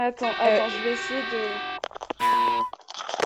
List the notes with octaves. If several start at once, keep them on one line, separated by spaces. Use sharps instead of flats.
F#4 G4
A#2 B5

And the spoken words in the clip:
Attends, attends, je vais essayer de.